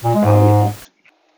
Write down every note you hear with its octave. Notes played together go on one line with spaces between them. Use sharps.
A#2
G#3
G#2